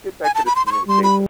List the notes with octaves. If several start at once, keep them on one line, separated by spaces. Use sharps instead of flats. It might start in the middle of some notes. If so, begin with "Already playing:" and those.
G#5
A5
B5
C6
C6
C#6
G3 C6
B5